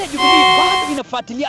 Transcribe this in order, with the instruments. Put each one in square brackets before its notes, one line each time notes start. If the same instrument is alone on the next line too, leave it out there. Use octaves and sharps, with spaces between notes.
[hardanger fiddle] F#4 C6